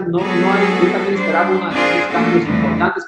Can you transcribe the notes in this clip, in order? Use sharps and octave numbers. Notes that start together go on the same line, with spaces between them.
F#3 G#3 B3 F#4 G#4 A4
G3 D4 C5
C4 D4 F4 G#4 A#4 C5
A3 A#3 D4 F4 F#4 A4
F2 D3 E3 F3 G3 A3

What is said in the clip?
no, no hay, yo también esperaba unos cambios importantes